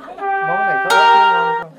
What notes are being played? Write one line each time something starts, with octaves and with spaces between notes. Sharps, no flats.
G4
A#4